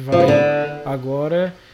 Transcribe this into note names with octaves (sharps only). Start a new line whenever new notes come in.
F3
B3
D3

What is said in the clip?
vai Agora,